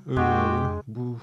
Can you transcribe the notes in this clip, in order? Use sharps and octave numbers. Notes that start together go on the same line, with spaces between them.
F2 G#3 D4 F#4 G4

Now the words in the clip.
e, bu